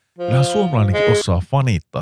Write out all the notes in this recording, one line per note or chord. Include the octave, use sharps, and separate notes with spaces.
F3
G#3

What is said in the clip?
kyllähän suomalainenkin osaa fanittaa.